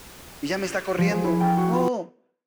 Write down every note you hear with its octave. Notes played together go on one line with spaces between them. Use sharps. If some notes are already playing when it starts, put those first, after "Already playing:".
F3
G#4
E4
G5
F#4
F4